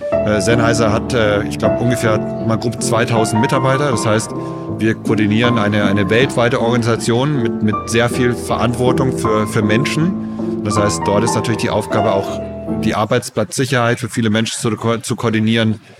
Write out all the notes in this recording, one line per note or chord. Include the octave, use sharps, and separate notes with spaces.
D5
E1 E5
D2 D3
E1
D2 D3
C2 E5
C3 F3 A3
C2
C3 F3 A3
C2 F5
A#5
C3 E3 C6
D6
C2 C6
C3 E3
A1
G2 D3
A1 C6
G2 D3
C2
A#2 A3
C2
A#2 A3
F1 D6
E2 E3 G3
F1
E2 E3 G3
A1 C6
A2 F3
A1
A2 F3
D6
E2 C6
A#5
E3 G3
A5
E2
E3 G3 E5 F5
E5
E1
E2 E3 A3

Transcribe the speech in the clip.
äh, Sennheiser hat, äh, ich glaube, ungefähr mal grob 2000 Mitarbeiter. Das heißt, wir koordinieren eine, eine weltweite Organisation mit, mit sehr viel Verantwortung für, für Menschen. Das heißt, dort ist natürlich die Aufgabe auch die Arbeitsplatzsicherheit für viele Menschen zu, zu koordinieren,